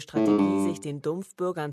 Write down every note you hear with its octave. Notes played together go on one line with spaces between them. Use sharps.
A2
G#2
G2